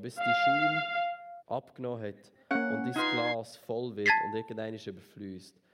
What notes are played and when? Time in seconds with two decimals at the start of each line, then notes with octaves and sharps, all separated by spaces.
0.21 F5
2.51 A#3 C#4 F#5
2.96 D#4 F4 B4 C6 G#6 C7
4.06 A5 G#6 A6 B6 C7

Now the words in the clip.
bis die Schaum abgenommen hat und dein Glas voll wird und irgendeiner überfließt.